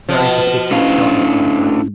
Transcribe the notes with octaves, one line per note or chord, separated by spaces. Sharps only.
B2 F3
A3 C#4 D4 E4 F5